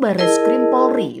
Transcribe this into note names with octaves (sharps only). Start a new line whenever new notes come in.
E4 G#4 A#4 D#5 A5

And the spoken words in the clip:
Bares Krim Polri